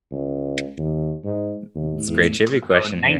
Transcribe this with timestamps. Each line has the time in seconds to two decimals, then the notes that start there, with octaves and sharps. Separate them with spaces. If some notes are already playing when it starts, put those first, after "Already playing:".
0.11 C#2
0.78 D#2
1.24 G#2
1.75 D#2
2.08 E2